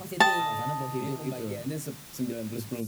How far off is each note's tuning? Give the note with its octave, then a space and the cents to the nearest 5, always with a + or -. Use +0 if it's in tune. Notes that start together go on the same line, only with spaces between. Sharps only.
D#5 +0 A5 +0